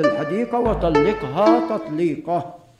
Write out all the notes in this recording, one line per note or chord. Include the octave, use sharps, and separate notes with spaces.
D5
G#1
A4
E4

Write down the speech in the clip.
الحديقة وطلقها تطليقه.